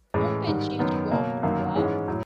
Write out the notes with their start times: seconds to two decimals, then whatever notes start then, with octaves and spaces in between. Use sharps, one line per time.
0.14 A2 E3 G#3 C#4
0.47 G#2 D#3 G3
0.79 F#2 D#3 F#3 B3
1.11 B2 F#3 A#3
1.43 G1 F#2 D#3 F#3 A#3
1.76 G#2 E3 G#3 C#4
2.08 A2 F#3